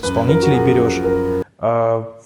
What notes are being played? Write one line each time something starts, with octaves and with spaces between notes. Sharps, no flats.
F#2 B4
F3 A#4
F#4
F#2 G#4
F3
F#2 A#4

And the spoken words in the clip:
исполнителей берешь, э,